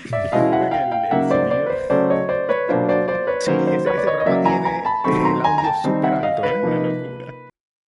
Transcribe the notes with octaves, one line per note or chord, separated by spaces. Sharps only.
D5 E5
B2 G#3 C#4 E4 D#5 F5
E5 F#5
F5 G5
F5 G5
C#3 F#3 A#3 D#4 E5 F#5
C5 D5
C5 D5
B4
C5
C#3 F#3 A3 C#4 C5 D5
C#5 D#5
C5 D5
B4 C#5
B2 F#3 A#3 D4 F4 C5
C5 D5
C5 D5
B4 C#5
D#3 F#3 A#3 C#4 C5
C5
B4 C#5
D5
C#5 D#5
D#5
C#3 F#3 A#3 D5 E5
G#5 A#5
G#5 A#5
A5 B5
D#3 F#3 A3 C4 B5 C#6
A#5 C6
G#5 A#5
A#5
G5 A5
D#3 G3 C4 D#4
E5 F#5
D#5 F5
B4
C3 F3 A#3 D#4